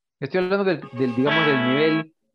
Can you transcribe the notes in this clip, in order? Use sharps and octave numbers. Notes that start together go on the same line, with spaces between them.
A3 C#4 E4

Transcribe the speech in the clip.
Estoy hablando del, del, digamos, del nivel,